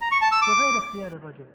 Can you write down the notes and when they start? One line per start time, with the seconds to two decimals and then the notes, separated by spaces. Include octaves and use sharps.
0.01 A#5
0.12 C#6
0.22 A5
0.32 E6
0.42 D6